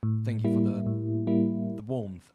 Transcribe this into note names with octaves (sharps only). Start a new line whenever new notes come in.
A2
G3 A#3 E4
A2
G3 A#3 E4